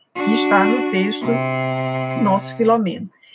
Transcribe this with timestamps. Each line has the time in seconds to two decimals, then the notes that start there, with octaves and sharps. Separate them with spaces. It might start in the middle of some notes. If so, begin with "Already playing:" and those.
0.16 D4 F#4
1.22 C3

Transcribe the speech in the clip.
que está no texto nosso Filomeno.